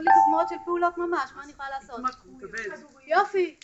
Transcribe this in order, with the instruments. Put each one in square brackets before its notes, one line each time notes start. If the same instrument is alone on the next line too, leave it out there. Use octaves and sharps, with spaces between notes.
[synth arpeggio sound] G5 A5